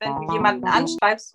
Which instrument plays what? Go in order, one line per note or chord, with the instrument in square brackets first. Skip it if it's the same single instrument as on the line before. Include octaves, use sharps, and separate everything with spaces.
[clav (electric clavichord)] C#3
D#3
E3
[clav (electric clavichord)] F#3 [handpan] B3
[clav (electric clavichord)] F#3
[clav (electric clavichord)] E3 [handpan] E4